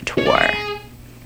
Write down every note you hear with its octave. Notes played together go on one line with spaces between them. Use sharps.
C#5
D5
G#4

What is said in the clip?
tour.